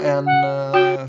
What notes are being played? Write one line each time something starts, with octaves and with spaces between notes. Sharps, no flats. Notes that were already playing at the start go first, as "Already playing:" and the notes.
Already playing: F#4
F#5
F#4 G5